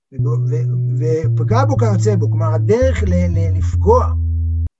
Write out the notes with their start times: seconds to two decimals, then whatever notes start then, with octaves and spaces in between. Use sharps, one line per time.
0.19 B2
1.24 A#2
1.50 A2
1.77 A2
2.82 E2
2.98 E2
3.08 F2
3.34 G2
3.47 F#2
3.61 F2
3.73 F2
3.86 E2